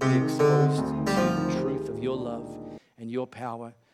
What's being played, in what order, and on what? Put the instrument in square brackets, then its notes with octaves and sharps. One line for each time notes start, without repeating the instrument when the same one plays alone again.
[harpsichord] C3 [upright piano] G#3
[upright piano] D#3
[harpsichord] D3 [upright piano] G#3
[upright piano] C4
D2
D#3
[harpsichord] G3
[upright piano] D#3 [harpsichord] F3
[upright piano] D#3
G4
G#3
A#2
D4